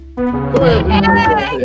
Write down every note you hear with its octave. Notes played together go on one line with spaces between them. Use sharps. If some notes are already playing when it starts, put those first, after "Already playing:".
B3
C#3
E3
D#2
G3
G2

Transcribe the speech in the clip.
Qual é o do Rei?